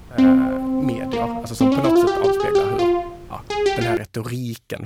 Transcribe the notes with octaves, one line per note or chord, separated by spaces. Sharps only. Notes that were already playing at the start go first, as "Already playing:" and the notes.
C4
A#3
C4
C#4
E4
F4
G4
G4
G#4
G4
F4
G#4
G4
F4